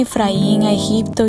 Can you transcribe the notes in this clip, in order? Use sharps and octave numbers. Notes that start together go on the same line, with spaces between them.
A3
G3
D#3
C4